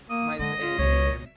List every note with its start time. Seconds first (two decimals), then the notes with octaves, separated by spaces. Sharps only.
0.10 A#3 D#6
0.39 D3 G#3 D#5
0.61 F4
0.78 C#2 F#2 C#5